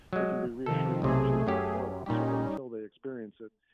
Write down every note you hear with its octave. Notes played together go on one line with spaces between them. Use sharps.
F#3 G#3
C3 D#3 F3 A4
B1 C3 A3 G#4
F#2 C#4 G4
A#2 G3 C#4 D#4 G4